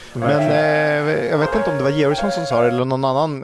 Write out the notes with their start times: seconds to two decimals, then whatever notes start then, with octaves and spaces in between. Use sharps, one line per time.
0.22 C#5 F5
0.38 E5 G5
0.54 F5 G#5
1.31 A#4
1.41 G#4 C5
1.52 A#4 C#5
2.11 G5
2.18 C#5 F5
2.51 C#5 F5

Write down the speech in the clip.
Verkligen. Men eh, jag vet inte om det var Georgsson som sa det eller någon annan